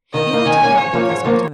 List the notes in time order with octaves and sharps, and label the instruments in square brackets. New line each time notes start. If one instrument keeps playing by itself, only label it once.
[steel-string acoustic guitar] D#3 [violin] D#5
[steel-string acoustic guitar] A#3 D#4
[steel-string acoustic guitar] D#3 [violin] G#5
[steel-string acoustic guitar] A#3 C#4
[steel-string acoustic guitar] G#2 [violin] C#5
[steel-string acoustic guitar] F3 A#3 C#4
G#2
F3 A#3